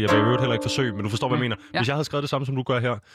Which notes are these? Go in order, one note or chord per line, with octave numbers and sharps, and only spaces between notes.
D4 D#4 A#4 C5 C#5 E5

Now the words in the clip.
Jeg vil øvrigt heller ikke forsøge, men du forstår, hvad jeg Mm, mener. ja. Hvis jeg havde skrevet det samme, som du gør her,